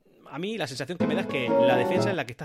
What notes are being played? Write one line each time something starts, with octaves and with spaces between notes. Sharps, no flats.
G#3 A3 B3 B4 C5
C#5
E3 A#3 C4 C#4 A#4
G3 D4 F#4 F5 F#5
A#2 E3 G3 G#4 D#5 E5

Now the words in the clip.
a mí la sensación que me da es que la defensa es la que está